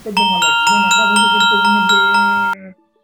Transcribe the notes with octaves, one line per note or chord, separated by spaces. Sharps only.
A#5 G7
F6 F7
A#5 E7
F6 E7
A#5 G7
F6
A#5
F6
A#5